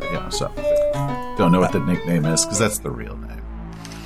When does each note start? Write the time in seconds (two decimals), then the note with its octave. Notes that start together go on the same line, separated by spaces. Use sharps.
0.01 C#5
0.14 F#3
0.32 G#4
0.57 D4
0.93 C#3
1.08 B3
1.37 B4
1.69 C#4
1.94 A4
2.24 E4
2.55 C5